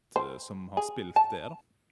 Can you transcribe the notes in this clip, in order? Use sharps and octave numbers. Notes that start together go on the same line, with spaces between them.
C5
G#4
A5